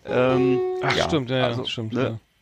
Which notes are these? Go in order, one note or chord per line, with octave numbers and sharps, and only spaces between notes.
G#4
F#4